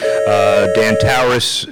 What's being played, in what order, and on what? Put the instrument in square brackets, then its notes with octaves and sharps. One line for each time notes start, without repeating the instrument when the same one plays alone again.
[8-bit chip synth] A4 C#5 D#5